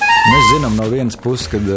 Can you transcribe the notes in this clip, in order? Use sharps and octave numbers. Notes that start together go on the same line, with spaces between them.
G#5
A#5
A5
A#5
C6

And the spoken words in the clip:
Mēs zinām no vienas puses, ka